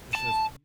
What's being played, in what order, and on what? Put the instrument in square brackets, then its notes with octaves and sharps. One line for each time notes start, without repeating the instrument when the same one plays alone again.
[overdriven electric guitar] A5